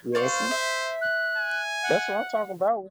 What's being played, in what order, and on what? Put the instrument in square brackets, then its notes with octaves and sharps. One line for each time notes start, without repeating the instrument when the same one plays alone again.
[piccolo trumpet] C5 [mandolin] D5 F5 C#6
[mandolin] E5
[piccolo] F#6
[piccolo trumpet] G#5
[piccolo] F#5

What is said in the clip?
Yes, sir. That's what I'm talking about.